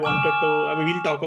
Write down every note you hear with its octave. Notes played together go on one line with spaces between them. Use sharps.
G#5 C#6 D6 F6 E7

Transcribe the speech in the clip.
wanted to I mean, we'll talk